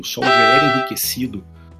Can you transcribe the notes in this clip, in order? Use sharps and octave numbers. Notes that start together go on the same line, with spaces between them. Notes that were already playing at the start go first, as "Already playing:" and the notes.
G4 E5